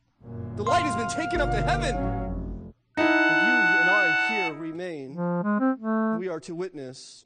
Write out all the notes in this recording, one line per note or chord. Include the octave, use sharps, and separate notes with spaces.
G1 F#2 A#2
F5 C6
G1 B2 D3 A#3
A1 F#3 C#4
F1
D#4 E4 F#5 A5 F#6
F3
G#3
C4
A3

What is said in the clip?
The light has been taken up to heaven. But you and I here remain. We are to witness.